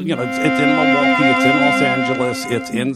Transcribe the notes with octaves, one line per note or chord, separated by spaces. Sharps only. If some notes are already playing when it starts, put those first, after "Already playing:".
C4 F5